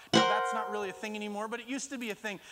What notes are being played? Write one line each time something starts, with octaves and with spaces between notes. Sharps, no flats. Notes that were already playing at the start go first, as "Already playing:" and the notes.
A#4 C5 F#5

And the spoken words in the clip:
now that's not really a thing anymore, but it used to be a thing.